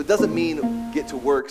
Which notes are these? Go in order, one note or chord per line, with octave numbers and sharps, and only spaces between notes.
D#3 A3 C5
B2
A#3